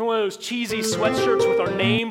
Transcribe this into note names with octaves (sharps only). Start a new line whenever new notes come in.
A3
F3
C4
G4
A#4
G3
A#2